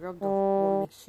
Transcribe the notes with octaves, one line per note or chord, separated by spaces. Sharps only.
G3